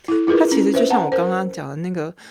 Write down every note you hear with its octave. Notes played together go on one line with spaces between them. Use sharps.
E4 A4
E4 F4 G#4 A#4 B4
C#4 E4
B4 C5 E5
F#5 A5 A#5
A#4 C5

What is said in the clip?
它其实就像我刚刚讲的那个